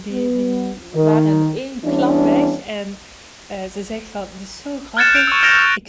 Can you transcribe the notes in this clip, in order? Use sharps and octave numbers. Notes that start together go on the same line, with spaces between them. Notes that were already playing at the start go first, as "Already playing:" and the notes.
B3
D#3
E3 G3 B3 C#4 D4
F6 F#6 G#6 A6 C#7 E7
G6 D7 F7
C#6 E6
F6 G#6 A#6 D7 F7
E6